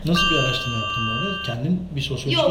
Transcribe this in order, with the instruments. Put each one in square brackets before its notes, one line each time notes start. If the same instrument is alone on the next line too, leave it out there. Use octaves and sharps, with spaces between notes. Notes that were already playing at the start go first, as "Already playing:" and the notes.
[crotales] D6 G6 F7 G7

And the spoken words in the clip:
Nasıl bir araştırma yaptın bu arada? Kendin bir sosyolojik Yok.